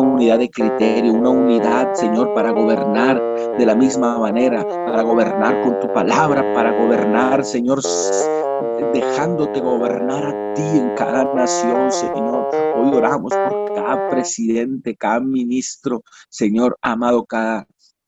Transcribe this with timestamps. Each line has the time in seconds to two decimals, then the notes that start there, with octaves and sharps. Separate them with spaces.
0.01 C#3
0.21 D#3
0.60 C3
0.80 G#2
1.13 G#2
1.20 A#2
1.59 G#2
1.77 G3
1.98 F3
2.17 G#3
2.37 A#3
2.55 G#3
2.76 C#3
2.95 C3
3.14 A#2
3.53 G#2
3.93 A#2
4.12 C#3
4.31 F3
4.51 G#3
4.71 F3
4.90 D#3
5.10 F3
5.29 G3
5.49 G#2
5.68 G2
5.88 G2
6.07 G2
6.27 G#2
7.84 F2
8.03 G2
8.22 D#3
8.42 C#3
8.61 A#2
8.81 A#2
9.01 C3
9.21 A#2
9.40 G#2
9.60 F2
9.79 G2
9.99 G2
10.18 G#2
10.97 C#3
11.35 F3
11.74 G3
11.93 F3
12.14 C#3
12.32 C#3
12.52 D#3
12.72 C#3
12.92 D#3
13.31 G3
13.50 G#3
13.69 G#3
13.89 G3
14.08 F3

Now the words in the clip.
unidad de criterio, una unidad, Señor, para gobernar de la misma manera, para gobernar con tu palabra, para gobernar, Señor, dejándote gobernar a ti en cada nación, Señor. Hoy oramos por cada presidente, cada ministro, Señor, amado, cada